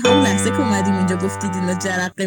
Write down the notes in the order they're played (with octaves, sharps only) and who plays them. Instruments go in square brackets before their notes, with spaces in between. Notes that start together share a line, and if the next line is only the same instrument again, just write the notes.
[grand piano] G2 [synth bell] B4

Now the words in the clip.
همون لحظه که اومدیم اینجا گفتید اینا جرقه